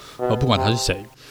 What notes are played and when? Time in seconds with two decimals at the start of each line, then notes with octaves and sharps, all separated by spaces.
0.19 B2
0.54 C3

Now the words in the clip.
而不管他是谁。